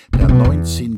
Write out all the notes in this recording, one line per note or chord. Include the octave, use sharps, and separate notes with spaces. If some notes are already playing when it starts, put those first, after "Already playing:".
B2
C#3
B2
E2